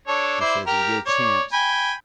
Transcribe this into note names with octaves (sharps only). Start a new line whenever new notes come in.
D4 A4 C#5
E4 C5 D5
G4 A#4
C#5 D5
G5 G#5 B5